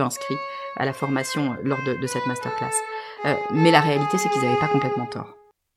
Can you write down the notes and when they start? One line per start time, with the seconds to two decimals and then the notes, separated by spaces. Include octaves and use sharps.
0.15 C#5
0.91 C5
1.67 C5
2.04 B4
2.42 A4
3.18 G#4
3.56 A4
3.93 G#4